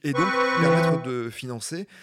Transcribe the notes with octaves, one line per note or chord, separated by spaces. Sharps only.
C4 B4 C#6
E3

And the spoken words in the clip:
et donc permettre de financer